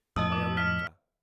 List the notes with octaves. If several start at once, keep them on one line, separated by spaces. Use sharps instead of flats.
F2 A2 D#5 A5 D#6 E6
D6
F6 B6